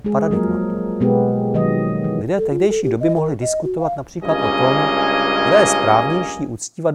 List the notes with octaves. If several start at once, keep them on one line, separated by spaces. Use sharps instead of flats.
G#3 G#4
F3 F#3 A#3 A#4
B2 G#3 B3 G4
D#3 F3 F#3 G#3 D#5
E3
A4
F4
A4
G4
D#5
A#4
D#5
F#4
F5
C#2 G2 A#3 C#4 D#5 G#5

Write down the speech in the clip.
paradigmatu. Lidé tehdejší doby mohli diskutovat například o tom, zda je správnější uctívat